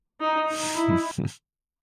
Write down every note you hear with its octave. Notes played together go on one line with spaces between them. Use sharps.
D#4
E4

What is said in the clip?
哼哼，